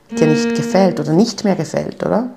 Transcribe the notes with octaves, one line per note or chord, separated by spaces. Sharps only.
A#3